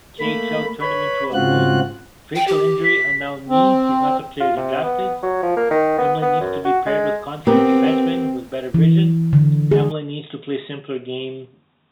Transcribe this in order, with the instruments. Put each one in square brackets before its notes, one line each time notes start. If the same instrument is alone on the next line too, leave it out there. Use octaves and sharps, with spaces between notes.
[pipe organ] A3 A#3 B5
B4 C#5 B5
G#2 C#3 C4 F4 F#4 F#6
[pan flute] G5
G4
[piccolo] B6
[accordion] C4
[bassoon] F4
C3
B3
F#3
F3
A#3
D#3
B3
B3
F#2
F#4
G#3
[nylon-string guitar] B3 G4 A#4 [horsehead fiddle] C4
[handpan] E3
D3
G#4